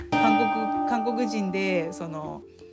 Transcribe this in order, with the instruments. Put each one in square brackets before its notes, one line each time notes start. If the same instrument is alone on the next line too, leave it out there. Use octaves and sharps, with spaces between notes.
[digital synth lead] D4 [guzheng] D#4 [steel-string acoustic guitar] G5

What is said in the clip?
韓国韓国人でその